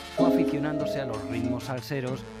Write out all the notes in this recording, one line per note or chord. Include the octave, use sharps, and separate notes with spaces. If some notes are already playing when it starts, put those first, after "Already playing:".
C4 C#4 D#4 G#4 D#5 E5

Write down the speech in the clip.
fue aficionándose a los ritmos salseros